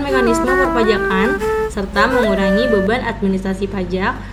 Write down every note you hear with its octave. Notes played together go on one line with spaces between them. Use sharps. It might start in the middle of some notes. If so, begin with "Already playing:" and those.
G4
E4
F#4
E4
F#4
G4
A4
G4
A4
C#5
B4
E5
D5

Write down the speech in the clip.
mekanisme perpajakan serta mengurangi beban administrasi pajak,